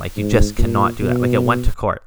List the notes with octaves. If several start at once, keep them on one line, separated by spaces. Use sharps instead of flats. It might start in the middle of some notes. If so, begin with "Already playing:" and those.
G#2
A#2
B2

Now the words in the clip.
Like you just cannot do that. Like it went to court.